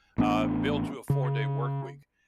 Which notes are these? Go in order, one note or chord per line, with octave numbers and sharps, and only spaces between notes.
A1 B3 D4
C#3